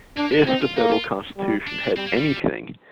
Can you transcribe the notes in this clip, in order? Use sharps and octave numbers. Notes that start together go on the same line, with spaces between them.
A#3 D4
D4
C4 D#4
F4
A#3 D#4
F4
G3
D4
G3 C4
A#3
G3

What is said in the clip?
if the federal constitution had anything